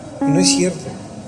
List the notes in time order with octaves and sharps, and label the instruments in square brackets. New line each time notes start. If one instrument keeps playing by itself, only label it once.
[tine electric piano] C#4